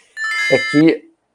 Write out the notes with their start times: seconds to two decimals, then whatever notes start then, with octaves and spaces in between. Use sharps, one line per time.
0.17 A6
0.24 E6
0.31 C7
0.38 G#6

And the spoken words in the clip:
é que